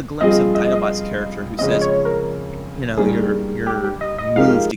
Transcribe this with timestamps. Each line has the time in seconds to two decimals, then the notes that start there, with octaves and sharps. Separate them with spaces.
0.21 G2 F3 C4 F4 G#4 D#5
0.55 D#5
0.73 D#5
1.58 F2 C#3 G#3 C4 D#5
1.82 C#5
2.05 A#4
2.97 G2 D#3 G3 A#3 G#4
3.67 G4
3.84 G4
4.01 D#5
4.18 D#5
4.36 F3 G#3 D#4 G4 A#4 F5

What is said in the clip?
a glimpse of Dinobot's character who says, "You know, your your move to